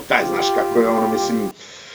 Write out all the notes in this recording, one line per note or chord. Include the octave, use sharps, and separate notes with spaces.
C#2 C3 F3 G#3 F4 G4
A#1 A2 F#3 A3
B1 A#2 G3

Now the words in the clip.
taj, znaš kako je, ono, mislim,